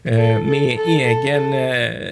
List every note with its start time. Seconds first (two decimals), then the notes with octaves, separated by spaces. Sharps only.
0.18 A4
0.46 A4
0.76 A4
1.05 A4
1.34 A4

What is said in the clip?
med egen eh,